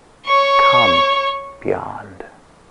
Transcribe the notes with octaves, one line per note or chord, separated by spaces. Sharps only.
C#5 C#6